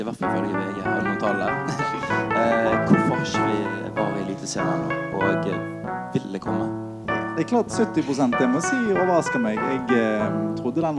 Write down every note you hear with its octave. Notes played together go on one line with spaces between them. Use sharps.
A2 F#3 C#4
D4
A2 F#3 F#4
G4
F#4
C#3 F#3 G4
A4
C#5
A2 F#3 B4
A4
G4
A2 E3 G4
A4
B4
A2 F#3 A4
B4
C#3 E3 C#5
C#3 E3 C#5
C#5
A2 E3 B4
C#5
B2 F#3
A2 F#3
A2 F#3 D5
A2 F#3
B2 F#3 D5
F#4
C#3 F#3 G4
B4
B2 F#3 A4
G4
A2 E3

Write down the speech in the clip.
I hvert fall ifølge VG. Har du noen tall der? eh, hvorfor har ikke vi VAR i Eliteserien ennå? Og eh, vil det komme? Ja, det er klart 70 det må si overrasker meg. Jeg eh, trodde den